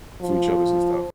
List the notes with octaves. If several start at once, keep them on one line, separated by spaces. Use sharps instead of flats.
F3